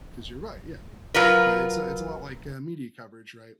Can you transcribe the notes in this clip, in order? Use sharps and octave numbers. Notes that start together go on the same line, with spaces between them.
F#3 F4 A#4 B4